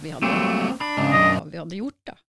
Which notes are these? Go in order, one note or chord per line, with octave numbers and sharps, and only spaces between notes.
F#3 G3 A3 A#3 C4
D4 B5
G#2 C#3
B1 F#2 D#5